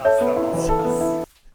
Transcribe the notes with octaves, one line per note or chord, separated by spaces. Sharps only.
A4 C#5 E5
B3
E4
E3
A4
B3
E4